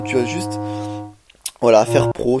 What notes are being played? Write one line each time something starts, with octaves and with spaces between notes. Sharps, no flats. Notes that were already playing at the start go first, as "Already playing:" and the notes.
Already playing: G#2
A#2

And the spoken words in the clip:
Tu vas juste, voilà, faire pro.